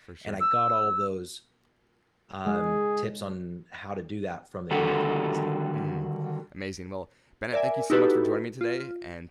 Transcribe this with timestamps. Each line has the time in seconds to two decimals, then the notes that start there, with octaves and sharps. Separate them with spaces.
0.41 E6
2.47 G#3 G#4
4.71 D3 D#3 G3 F#4 G4 A4
7.52 A#4 D5 E5 G#5
7.90 D#4 E4 F#4 G4 A4 B4
8.61 F4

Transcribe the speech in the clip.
Sure. And I got all of those um, tips on how to do that from the eMyth Revisited. Mm, amazing. Well, Bennett, thank you so much for joining me today. And